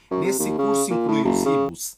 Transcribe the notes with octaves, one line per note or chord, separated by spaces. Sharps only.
F#2
C3
D#2
C#3
A#2
A2
F#1
C#3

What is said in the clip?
Nesse curso inclui os IBUs?